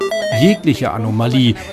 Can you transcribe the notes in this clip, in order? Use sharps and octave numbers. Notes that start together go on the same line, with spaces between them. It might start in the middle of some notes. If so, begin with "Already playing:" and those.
G4
E5
D#5
E5